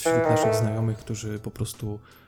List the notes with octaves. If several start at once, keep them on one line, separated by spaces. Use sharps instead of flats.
E3
D#3
A3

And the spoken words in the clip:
wśród naszych znajomych, którzy po prostu